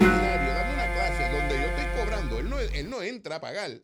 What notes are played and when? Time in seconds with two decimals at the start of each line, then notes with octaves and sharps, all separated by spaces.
0.01 G1 F3 F#3 F4 F5 F#6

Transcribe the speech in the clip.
seminario dando una clase donde yo estoy cobrando, él no él no entra a pagar,